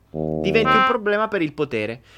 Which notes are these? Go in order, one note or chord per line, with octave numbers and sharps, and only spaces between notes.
D#2
C4